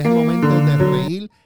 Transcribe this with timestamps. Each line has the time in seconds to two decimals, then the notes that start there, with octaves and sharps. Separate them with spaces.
0.05 A#3
0.42 D3
0.80 F#3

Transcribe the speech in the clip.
es el momento de reír